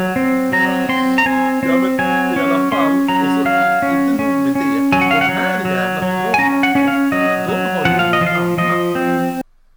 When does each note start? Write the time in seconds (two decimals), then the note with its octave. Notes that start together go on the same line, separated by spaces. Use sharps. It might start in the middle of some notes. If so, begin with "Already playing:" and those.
Already playing: F#3
0.16 C4
0.52 F#3 A#5
0.89 C4 C6
1.18 A#5
1.26 C4 G#5
1.63 C4
1.99 F#3 G#5
2.36 C#4
2.72 C#4 C6
3.08 F#3 A#5
3.45 F#3 F5
3.82 C#4
4.19 C#4
4.55 C#4
4.92 F#3 G#5
5.01 F#5
5.11 F5
5.21 F#5
5.29 F#3
5.65 F#3
6.02 F#3
6.34 G#5
6.38 C#4 A#5
6.63 F#5
6.75 C#4
6.88 F5
7.12 F#3 D#5
7.49 F#3
7.85 F3 F#5
7.99 F5
8.13 D#5
8.21 F3
8.27 F5
8.58 F3 D#5
8.95 C4